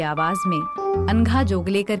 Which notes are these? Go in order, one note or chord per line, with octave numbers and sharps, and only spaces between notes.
D6
G4
F2